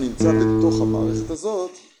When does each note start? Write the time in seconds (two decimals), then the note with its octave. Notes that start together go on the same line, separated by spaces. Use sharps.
0.20 A2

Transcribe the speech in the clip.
נמצא בתוך המערכת הזאת,